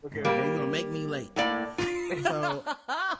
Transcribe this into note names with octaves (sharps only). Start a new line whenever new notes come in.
G3 A#3
A2 A#3 D5
F4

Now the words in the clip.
Okay, Like, okay, You're gonna make me late. so,